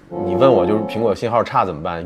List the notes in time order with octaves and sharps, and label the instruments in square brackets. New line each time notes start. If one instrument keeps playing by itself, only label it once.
[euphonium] F3 [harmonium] B3 C#4 A4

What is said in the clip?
你问我就是苹果信号差怎么办？